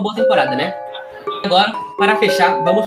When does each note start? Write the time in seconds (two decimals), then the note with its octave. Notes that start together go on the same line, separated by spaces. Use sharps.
0.19 C5
0.36 D5
0.48 G#5
0.63 F5
1.27 G#4
1.74 B5
1.99 G4
2.16 G#5
2.28 C#5
2.47 A5
2.66 E5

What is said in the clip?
boa temporada, né? Agora, para fechar, vamos